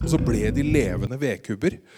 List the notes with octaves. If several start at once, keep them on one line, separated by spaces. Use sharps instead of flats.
C2 E3
G1 F3 B3 C#4
A1 B2
G2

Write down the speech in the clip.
Og så ble de levende vedkubber